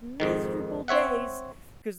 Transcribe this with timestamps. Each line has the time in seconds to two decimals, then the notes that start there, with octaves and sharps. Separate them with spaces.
0.20 F2 G#2 D#3
0.88 C4 C#5 E5 F#5